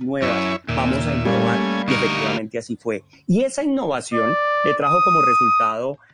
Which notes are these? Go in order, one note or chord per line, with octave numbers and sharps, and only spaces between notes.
F#2 E4 C#5
D#2 A#2 E5
G3 A3 A#3 C#4 G#5
D2 D#4 A#4 C#6
D5
D#6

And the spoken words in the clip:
nuevas, vamos a innovar y efectivamente así fue. Y esa innovación le trajo como resultado